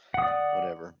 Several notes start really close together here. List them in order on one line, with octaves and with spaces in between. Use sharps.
F#5 D#6 D5